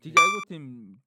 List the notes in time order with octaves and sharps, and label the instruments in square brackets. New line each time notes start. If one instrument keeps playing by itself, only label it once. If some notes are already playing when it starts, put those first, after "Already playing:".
[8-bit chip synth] D6